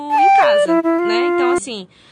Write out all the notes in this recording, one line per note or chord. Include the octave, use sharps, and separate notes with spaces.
A5
G5
D5
E4
E4
F4